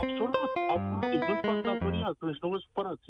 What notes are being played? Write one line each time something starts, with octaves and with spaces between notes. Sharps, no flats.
C4
C5
F4
G2
B3
E4
G#3
A#3
F2